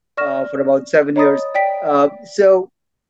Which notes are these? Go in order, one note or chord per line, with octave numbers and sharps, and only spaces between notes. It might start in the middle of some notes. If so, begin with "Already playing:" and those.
D5 C#6 F6 A#6 E7
C#5 D#5 A#5 B5 D#6 A6
D5 G5 B6 D7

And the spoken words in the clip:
for about seven years. Uh, so